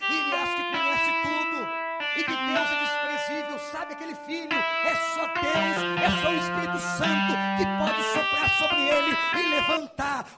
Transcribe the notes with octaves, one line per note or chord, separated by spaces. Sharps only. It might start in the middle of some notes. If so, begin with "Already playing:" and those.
Already playing: G4
F4
E4
D4
C4
D4
E4
F4
G3
F3
F3
G3
F3
G3
A3
G4
G4
F4
E4
E4
F4